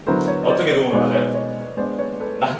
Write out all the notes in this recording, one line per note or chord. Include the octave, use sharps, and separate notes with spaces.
D3 F#3 B3 E4 A#4 C5
B4 C#5
D#5
C5 D5
C5 D5
B2 G#3 B3 D#4 C5 D5
B4 C#5
C#5 D#5
G#3 B3 D4 C5 D5
B4 C#5
A4 B4